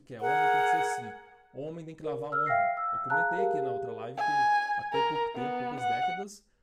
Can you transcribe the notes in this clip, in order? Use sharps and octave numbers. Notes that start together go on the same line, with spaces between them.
G#4 A#4 F#5
A#4
E6 F6
E5 F5 G5 F6 A#6 C7
E6
G#4 F5 A5 A#5 F#6
G4 G#4 A#4 F5
G#5
A#4
B3
F#5